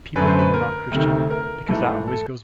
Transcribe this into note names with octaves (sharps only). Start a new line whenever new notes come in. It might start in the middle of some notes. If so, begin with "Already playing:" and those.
F#2 D3 F#3 A3 B4
C5
B4
A#4
D2 C3 D#3
A#4
G#2 E3 A3 A4
A4